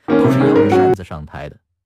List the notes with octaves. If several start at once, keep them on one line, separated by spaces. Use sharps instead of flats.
D#3 A#3 C#4
C3
D#3 G#3 C#4
G#2 A#4
F#3 C#4 F#4